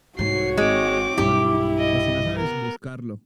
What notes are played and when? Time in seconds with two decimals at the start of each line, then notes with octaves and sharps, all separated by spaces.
0.19 C2 G#2 F#4 C#5 C7
0.57 G#1 G#3 C4 D6
1.18 B1 G2 E4 G4
1.79 D#5
2.39 B3 A#4